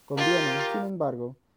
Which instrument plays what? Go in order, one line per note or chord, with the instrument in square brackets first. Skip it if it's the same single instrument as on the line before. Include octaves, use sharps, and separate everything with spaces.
[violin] F4 [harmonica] G4 A#4 F5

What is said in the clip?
Conviene, sin embargo,